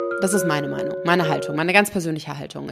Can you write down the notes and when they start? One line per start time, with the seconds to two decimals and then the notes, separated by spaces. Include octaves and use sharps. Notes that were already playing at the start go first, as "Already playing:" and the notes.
Already playing: F4 A#4 C#5 D#6
0.11 F6
0.33 F#4 C#5 F#6
0.77 F#4 C#5
1.22 F#4 A#4 C#5 F6